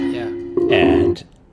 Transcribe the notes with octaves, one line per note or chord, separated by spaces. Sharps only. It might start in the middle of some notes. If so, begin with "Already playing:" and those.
Already playing: C#4 F4
F4
G4
C#4 F4